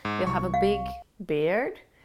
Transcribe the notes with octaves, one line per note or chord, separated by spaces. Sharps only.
G#2
C2 C#6
F5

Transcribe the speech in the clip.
you have a big beard,